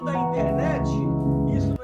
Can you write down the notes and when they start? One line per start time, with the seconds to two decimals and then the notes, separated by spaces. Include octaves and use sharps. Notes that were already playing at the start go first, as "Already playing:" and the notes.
Already playing: E3 B3 A#5 C#6
0.14 B3 F#5 A#5
0.36 C#2 E5 G5
0.58 E3
0.80 C#2
1.04 E3
1.25 C#2
1.48 G2